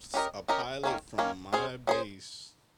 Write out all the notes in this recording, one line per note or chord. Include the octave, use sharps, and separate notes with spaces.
C#4 G4 A#4 D#5
C#4 G4 A#4 D#5
D#3 A#3 C#4
D#3 A#3 C#4
C#4 G#4 C5
C#4 G#4 C5